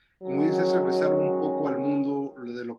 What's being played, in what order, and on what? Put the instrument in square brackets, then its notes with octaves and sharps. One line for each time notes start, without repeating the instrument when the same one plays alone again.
[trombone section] D#3 G#3 C#4 F#4 [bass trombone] F#3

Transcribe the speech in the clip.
como dices, es regresar un poco al mundo de lo